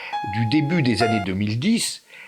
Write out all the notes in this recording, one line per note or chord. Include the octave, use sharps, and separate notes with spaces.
G#5
F5